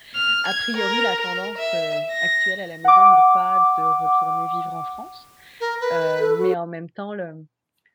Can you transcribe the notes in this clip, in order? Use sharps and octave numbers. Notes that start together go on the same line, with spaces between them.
F6
G#6
A#4
A#4
E5
A#6
F#5 D6
A#4
B4
A4
F#4